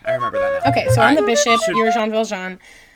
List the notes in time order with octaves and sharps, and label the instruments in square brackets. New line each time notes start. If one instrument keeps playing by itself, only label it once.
[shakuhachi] E5
C#6
C#5
F5
C5
G#5
G#4
D5
D6
E5
C6
F5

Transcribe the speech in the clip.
I remember that now. Okay, so All I'm the bishop. Should- You're Jean Valjean.